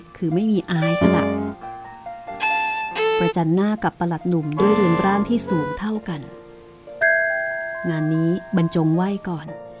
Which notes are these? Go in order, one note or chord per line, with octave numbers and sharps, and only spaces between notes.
D5
F#2 G#3
A5
A4
F#1 A#3 G#4 D5 A5 C6
B4
E5 G6 G#6 C7